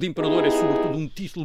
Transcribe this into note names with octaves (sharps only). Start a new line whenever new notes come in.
B3 D#4 E4 G4 G#4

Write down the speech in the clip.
de imperador é sobretudo um título